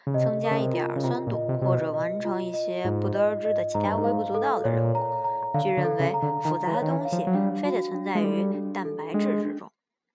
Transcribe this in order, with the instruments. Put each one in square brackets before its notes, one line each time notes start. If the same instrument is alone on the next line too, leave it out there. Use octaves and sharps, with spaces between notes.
[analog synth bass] C#3
[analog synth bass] C3 [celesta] D#5
[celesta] A#4
[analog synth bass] C#3
C3
[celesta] F4
[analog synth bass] C#3
[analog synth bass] C3 [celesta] F4
[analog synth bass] A#2
[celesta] D#5
[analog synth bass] C3
[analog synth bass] C3 [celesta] D#5
[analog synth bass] B2
[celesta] D#5
F4
D#5
[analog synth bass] G#2 [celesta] F4
[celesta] D#5
D#5
[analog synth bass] G#2 [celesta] A#5
[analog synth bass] G2
G#2
[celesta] F5
A4
[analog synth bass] A#2 [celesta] C#5
[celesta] A#5
A#5
[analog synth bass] D3 [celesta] F5
[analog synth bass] D3
[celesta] A4
[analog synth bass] C#3
[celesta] A#5
[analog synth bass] D3
[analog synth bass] D#3 [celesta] A#5
[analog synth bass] E3
[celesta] C#5
[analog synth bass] D#3
E3
[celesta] F5
[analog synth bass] F3
F#3
[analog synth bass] G3 [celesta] D4
[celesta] F#4
D4
[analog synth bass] G#3
[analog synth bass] G3 [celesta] A4
[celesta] D4
A4
[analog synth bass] G#3 [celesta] D4
[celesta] D4